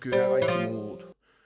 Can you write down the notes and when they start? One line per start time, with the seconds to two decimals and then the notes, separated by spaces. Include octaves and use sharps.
0.12 G3 C5
0.29 C5
0.36 C#5
0.42 E3
0.48 F3